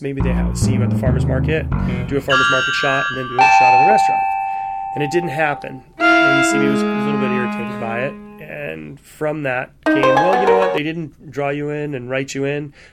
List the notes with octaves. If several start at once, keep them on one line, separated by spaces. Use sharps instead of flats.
A#1
A2 G3 A3
D#2 C3
F#1
E2 B2
D6 F6 G6 G#6 F7 F#7
G5 A5
E4 F5
G#3
D#4
C5
G#5
B3
A#4
C#5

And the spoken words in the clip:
Maybe they ha- see you at the farmers market, do a farmers market shot, and then do a shot of the restaurant." And it didn't happen, and CB was a little bit irritated by it. And from that came, well, you know what? They didn't draw you in and write you in,